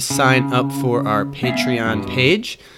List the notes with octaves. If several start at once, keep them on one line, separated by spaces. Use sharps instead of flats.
C#3
B3 E5 F5 G#5
G2 B2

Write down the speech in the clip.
sign up for our Patreon page.